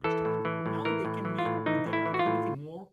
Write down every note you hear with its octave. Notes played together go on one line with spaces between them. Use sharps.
E3 A4
A2
E3
A2
E3 A#4
A2
E3
F4
A2
E3 D#4
A2
E4
E3
F#4
F4
A2